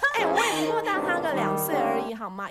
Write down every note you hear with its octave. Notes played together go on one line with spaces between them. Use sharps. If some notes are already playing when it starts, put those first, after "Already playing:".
A1 F2 C#4 G#4
D#3 D#4
A1 G#2 C3 D#3 D4
D#3 G3
D3 A3 C#4 G4